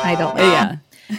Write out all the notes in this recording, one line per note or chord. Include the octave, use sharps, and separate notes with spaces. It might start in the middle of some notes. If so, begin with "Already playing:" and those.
Already playing: C3
A#2